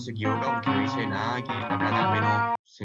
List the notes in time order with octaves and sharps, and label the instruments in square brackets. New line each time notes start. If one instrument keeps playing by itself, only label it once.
[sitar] C4
A#3
A#3
C3
A#2
A2
F#2
F#2
A2
F#3
A3
A#3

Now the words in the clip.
se equivoca porque no dice nada que la plata al menos se